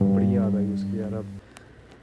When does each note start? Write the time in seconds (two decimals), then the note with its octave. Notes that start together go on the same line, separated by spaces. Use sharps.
0.01 G2